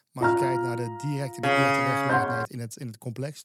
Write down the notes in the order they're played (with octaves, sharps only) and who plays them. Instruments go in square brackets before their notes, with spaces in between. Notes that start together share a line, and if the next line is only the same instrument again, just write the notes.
[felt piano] F4 A#5 F6
[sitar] C#3
[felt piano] F#5 C6 G6